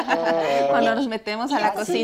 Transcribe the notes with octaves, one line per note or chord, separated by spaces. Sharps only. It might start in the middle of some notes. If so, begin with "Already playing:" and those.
E3
E3
D#3
C#3
C#3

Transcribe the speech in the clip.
Cuando nos metemos a Y la cocina.